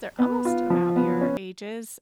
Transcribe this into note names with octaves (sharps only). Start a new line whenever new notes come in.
B3
F4
F3
B3
C#4